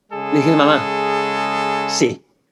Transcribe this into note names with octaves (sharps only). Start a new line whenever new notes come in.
C#3 G#3 G#4 A4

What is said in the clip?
le dije, mamá, sí.